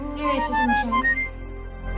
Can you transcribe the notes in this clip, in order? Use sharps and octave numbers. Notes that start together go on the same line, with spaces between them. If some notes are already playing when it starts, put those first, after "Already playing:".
C6
A#5
A5
G#5
C6
A#6
C7